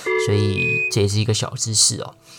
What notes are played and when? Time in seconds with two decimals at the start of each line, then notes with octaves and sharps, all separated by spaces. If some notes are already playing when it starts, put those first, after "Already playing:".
0.05 F#4 A4 C7
0.57 D#7